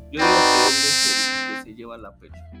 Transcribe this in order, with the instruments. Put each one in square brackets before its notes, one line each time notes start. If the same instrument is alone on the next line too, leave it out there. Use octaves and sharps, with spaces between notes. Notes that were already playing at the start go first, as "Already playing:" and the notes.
[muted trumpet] C4 [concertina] D#4 F#4 B4 D5 G5